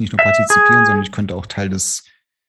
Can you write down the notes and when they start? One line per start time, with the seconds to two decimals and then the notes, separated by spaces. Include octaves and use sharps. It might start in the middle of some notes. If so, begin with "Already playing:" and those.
0.19 E5
0.50 G#4